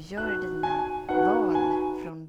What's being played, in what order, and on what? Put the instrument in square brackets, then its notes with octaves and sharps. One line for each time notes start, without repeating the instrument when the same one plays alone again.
[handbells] D#4 F#4 B4 [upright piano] F#6
[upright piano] G#5
[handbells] D#4 F#4 B4 [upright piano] F#5
[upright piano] G#5